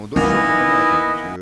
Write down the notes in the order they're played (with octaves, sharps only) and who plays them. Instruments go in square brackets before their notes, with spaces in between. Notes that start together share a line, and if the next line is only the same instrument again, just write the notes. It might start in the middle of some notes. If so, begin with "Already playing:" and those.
[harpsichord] D#3 A#3 [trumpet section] B3 E4 G#5 [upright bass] D#4 [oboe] D#5